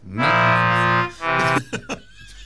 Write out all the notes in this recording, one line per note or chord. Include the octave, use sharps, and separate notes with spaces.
A#2 F3 E4
F4
C3 E3